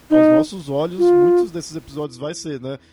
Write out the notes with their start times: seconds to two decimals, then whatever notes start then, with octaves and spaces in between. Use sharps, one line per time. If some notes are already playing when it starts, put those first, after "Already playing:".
0.10 D#4
0.98 F4